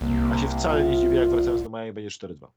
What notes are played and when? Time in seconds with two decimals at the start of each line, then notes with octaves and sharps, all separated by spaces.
0.01 C2 A#3
0.70 F4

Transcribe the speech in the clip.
a się wcale nie zdziwię, jak wracając do Miami będzie 4-2.